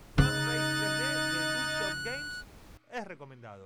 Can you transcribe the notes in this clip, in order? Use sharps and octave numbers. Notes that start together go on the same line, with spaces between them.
C#3 D#4 F#6 A6